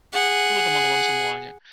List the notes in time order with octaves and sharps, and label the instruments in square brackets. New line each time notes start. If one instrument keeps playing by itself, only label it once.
[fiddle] G#4 F#5